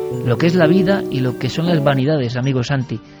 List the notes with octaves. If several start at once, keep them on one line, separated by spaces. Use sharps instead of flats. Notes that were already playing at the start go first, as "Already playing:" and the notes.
Already playing: F#4 A4
B2
F#3
F#3 D#4 F#4
F#3
F#3
F#3
G#3 C#4 E4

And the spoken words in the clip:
Lo que es la vida y lo que son las vanidades, amigo Santi.